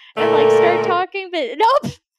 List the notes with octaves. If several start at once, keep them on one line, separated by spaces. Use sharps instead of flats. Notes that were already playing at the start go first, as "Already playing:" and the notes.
A#2 D3 A3 A#4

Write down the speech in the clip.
and like start talking, but nope.